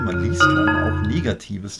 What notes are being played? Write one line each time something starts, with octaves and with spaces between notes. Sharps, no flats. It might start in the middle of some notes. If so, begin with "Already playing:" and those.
Already playing: F2 F4
C#3
C#3 D#4
F2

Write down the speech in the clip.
Man liest leider auch Negatives